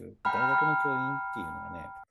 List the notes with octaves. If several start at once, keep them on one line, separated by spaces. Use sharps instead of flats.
G5 A#5 B5 F6